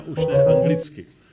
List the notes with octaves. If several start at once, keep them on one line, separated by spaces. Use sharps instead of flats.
D#3 B4
C#3 C#5
D#3 B4
E3